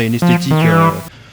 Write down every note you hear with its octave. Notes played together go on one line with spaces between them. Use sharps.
F3
D#3
E3